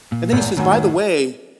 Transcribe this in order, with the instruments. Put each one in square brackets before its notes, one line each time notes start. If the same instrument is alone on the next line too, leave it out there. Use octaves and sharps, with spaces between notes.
[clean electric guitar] A#2
[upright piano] A1 E2
[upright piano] F#2 A2 F#3 [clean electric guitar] D#3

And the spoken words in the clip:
And then he says, By the way,